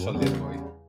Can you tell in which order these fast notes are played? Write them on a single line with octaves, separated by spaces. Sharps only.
E2 G3 C#3